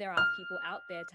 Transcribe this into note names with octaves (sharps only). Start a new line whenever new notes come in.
F6